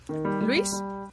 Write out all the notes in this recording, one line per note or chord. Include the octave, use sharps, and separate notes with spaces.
D#3
G3
G3
G3
G3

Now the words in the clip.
Luis,